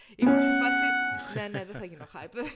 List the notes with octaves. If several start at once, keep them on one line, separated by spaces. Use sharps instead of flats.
B3
C#4 F#5